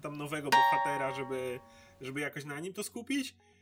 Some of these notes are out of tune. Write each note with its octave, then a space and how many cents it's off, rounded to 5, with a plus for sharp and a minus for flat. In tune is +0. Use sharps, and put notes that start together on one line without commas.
C#5 +20 G5 +25 A#5 +0